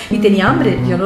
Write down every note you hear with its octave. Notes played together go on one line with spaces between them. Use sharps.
G#3
C3
B2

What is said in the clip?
y tenía hambre, yo no